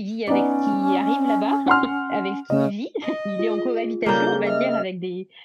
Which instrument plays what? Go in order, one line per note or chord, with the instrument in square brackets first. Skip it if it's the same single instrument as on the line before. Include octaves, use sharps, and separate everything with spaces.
[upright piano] B3 D#4 D5 [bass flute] C#4
[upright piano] F#5 C6 F6
[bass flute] C#3 [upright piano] D#5
[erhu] D#5
[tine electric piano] F4 [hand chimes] G#4
[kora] C#3 G3 A#3 [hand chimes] G#4 A4 A#5 [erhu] G6
[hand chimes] D#5 E5 [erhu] F6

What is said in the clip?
Il vit avec ce qui arrive là-bas, avec ce qui vit. Il est en cohabitation, on va dire, avec des